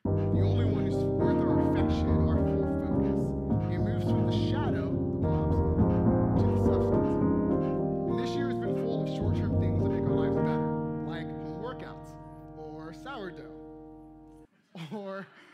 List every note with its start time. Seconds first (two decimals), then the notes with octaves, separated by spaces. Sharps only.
0.05 G1 G2 D#3 G3
0.33 G1 G2 D#3 G3
0.62 C3 D#3 G3
0.91 C3 D#3 G3
1.19 F2 C#3 F3 A#3 D#4
1.48 F2 C#3 F3 A#3 D#4
1.76 F1 D#2 D#3
2.05 F1 D#2 D#3
2.34 D#3 G3 C#4
2.63 D#3 G3 C#4
2.91 C#2 C#3 G3
3.20 C#2 C#3 G3
3.48 A#1 G#2 D#3
3.77 A#1 G#2 D#3
4.05 A#1 G#2 D#3 A#3 D#4
4.34 A#1 G#2 D#3 A#3 D#4
4.63 F2 C#3 G3
4.92 F2 C#3 G3
5.20 F1 D#2 D#3 A#3
5.48 F1 D#2 D#3 A#3
5.77 A#1 G#2 F3 G#3 C4
6.06 A#1 G#2 F3 G#3 C4
6.34 G1 G2 G3 A#3
6.63 G1 G2 G3 A#3
6.91 F2 C#3 F3 G#3 D#4
7.21 F2 C#3 F3 G#3 D#4
7.49 D#3 G3 C4 F4
7.77 D#3 G3 C4 F4
8.06 A#2 F3 A#3 F4
8.34 A#2 F3 A#3 F4
8.63 D#3 G3 C4
8.92 D#3 G3 C4
9.21 G1 F2 D#3 A#3
9.49 G1 F2 D#3 A#3
9.78 C#3 G3 A#3
10.06 C#3 G3 A#3
10.35 D#3 A#3